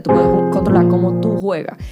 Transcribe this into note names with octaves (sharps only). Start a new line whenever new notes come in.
C3 F3 G#4 C5
A#2
F3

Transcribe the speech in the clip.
Tú puedes controlar cómo tú juegas.